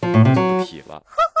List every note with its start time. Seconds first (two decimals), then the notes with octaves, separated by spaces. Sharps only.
0.03 F3
0.14 A2
0.25 C3
0.36 F#3